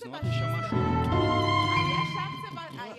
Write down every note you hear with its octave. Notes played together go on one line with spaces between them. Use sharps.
A#2 D3 G3 E5
E1 A2 E3 B3 A4
G#2 C#3 B3 D#4 F4 F#4 C6
D3 E3 D7